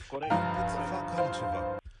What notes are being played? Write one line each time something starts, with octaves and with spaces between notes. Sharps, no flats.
G5
G1 G2 F3 F5 A#5
C5 F5